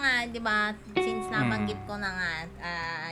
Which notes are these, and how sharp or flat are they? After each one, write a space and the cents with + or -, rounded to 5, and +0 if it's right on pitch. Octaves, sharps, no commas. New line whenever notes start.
F#4 +0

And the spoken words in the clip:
nga, di ba, since nabanggit Mm. ko na nga ah,